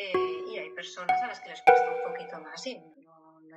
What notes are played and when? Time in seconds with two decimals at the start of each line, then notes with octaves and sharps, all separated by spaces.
0.14 F#4
1.09 F#5
1.67 A#4 B4 F#5 G5